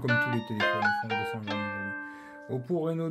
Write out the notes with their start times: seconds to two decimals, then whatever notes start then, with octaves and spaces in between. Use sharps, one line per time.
0.08 D4 F#6
0.33 A#5
0.60 F4 C5 D#5
0.82 G#5 F#6
1.10 A#4 G5
1.47 D4 C5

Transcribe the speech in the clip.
comme tous les téléphones. Ils font 200 grammes aujourd'hui. Oppo Reno